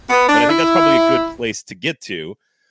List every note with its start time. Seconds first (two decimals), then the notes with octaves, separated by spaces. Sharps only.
0.10 B3
0.28 D4
0.48 E4